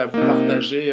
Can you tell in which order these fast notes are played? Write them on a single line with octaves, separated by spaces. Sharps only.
A#3 D#4 C3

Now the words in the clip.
à vous partager